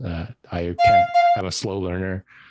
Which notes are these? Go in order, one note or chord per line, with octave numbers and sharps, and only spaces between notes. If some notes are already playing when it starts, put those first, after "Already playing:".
F5
F5